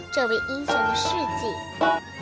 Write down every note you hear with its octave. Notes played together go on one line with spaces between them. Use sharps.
F6
D4 A#4 G5 A5
E4
E4 F#4 G#5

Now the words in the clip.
这位英雄的事迹，